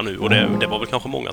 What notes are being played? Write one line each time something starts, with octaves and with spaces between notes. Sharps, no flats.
G#2
A#2
G2
G#3
F3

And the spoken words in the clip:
nu och det, det var väl kanske många